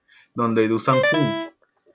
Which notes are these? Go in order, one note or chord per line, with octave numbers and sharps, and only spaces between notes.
C5
D5
E4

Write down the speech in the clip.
donde Dusan Fun.